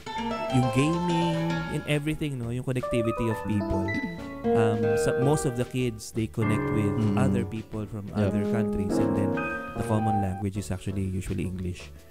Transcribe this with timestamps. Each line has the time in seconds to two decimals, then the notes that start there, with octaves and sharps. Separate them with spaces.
0.06 A4
0.18 A#3
0.31 E5
0.50 G5
0.63 C5
0.79 C5
0.93 A4
1.10 C4
1.22 D5
1.33 E3
1.50 C#4
2.83 D5
3.05 D#6
3.17 B4
3.31 A5
3.45 G2
3.60 E4
3.73 A4
3.88 B6
4.18 C#4
4.44 A#3
4.83 D#3
5.22 G4
6.41 F#1 D4 C5 G6 C7
8.26 G#3
8.88 D3 E3 A#3 C4 C#4
9.37 D#6 G6 D#7
9.75 A#2
9.98 G5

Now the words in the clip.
yung gaming and everything, no, yung connectivity of people, um, sa, most of the kids, they connect with Mm. other people from Yep. other countries and then the common language is actually usually English.